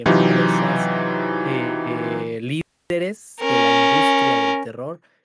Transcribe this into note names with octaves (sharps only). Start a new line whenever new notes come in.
C3 E3 F#3 D#4 F4 G4
C#4 A#4